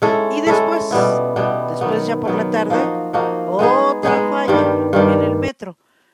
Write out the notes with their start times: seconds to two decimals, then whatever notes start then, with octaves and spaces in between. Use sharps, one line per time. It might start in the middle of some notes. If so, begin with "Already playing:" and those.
0.02 G#3 C#4 E4 A4
0.47 G#3 C#4 E4 A4
0.91 B2 G3 B3 E4
1.36 B2 G3 B3 E4
1.81 D#3 F#3 B3
2.25 D#3 F#3 B3
2.70 F3 A#3 D#4 F#4
3.13 F3 A#3 D#4 F#4
3.59 G#3 B3 D#4 G#4
4.03 G#3 B3 D#4 G#4
4.48 G2 D#3 G3
4.93 G2 D#3 G3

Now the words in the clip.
y después, después ya por la tarde, otra falla en el metro